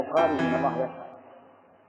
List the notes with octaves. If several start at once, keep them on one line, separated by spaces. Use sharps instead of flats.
F#2 G5
E3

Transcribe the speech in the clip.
قالوا إن الله يفعل